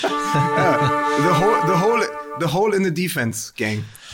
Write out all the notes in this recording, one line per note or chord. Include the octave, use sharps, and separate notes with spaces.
D4 A4